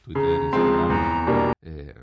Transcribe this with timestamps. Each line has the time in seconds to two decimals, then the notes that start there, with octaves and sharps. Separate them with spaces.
0.15 C#3 A#5
0.53 F3 G#3 C4
0.89 E2 A#5
1.27 B2 G3 A#3 D4